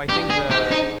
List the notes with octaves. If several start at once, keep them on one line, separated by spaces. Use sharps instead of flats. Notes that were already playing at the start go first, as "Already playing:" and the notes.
G2 G4
G#4
G#2 G4
D#4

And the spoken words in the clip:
I think the